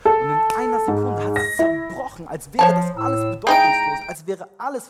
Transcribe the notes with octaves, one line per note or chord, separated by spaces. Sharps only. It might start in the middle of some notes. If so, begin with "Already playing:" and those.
A4
G#2
A#6
E4
F3 C5 C#5 A5
A2 E6
G#3 D#4 E4 G5 A#5 D7